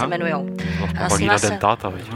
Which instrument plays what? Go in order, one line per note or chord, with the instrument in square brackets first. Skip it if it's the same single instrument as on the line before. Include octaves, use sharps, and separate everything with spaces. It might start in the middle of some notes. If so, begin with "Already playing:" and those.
Already playing: [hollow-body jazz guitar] D#3 A#3
F#3
E2
E2